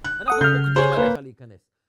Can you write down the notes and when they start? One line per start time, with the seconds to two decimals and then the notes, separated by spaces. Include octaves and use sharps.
0.04 F#6
0.28 A4 F#5 D#6
0.41 C#3 F6 G6
0.76 G#4 C5 C#5 G#5
0.97 A#3 B4